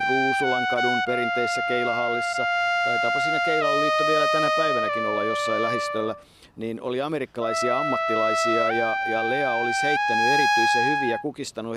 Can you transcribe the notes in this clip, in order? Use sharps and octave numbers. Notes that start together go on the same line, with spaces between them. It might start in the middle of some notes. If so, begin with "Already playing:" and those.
Already playing: G5
F#5
F#5
F5
F5
D#5
D5
E5
G5
G#5